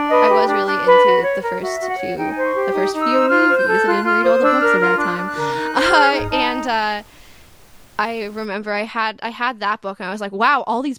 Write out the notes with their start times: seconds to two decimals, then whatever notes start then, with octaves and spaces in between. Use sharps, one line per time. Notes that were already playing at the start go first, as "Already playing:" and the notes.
Already playing: D4
0.09 B4 D#5
0.28 G4
0.47 D4
0.66 D4
0.85 B4
1.03 F#4
1.23 C#5
1.41 A#4
1.60 F#4 E5
1.79 F#4
1.88 F#5
1.98 C#5
2.17 D#4 G5
2.31 C5 G#5
2.44 C#6
2.54 G4
2.73 D#4 D#6
2.92 D#4
3.01 E6
3.11 C5
3.29 F4 F6
3.48 C5
3.58 G6
3.67 A4
3.86 F4 F#6
4.04 F4 F6
4.23 C5 D#6
4.42 D4 E6
4.61 A#4 F6
4.80 F4 F6
4.98 D4 F#6
5.17 D4
5.27 F#6
5.36 A#4
5.55 D#4 F#6
5.74 C5
5.84 F6
5.93 G#4
6.11 D#4 D#6
6.30 D#4 A5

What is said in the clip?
I was really into the first few the first few movies. I didn't read all the books at that time. Uh, and uh I remember I had I had that book and I was like, wow, all these